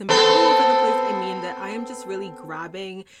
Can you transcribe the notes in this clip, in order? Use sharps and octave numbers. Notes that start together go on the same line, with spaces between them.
B3 C4 A4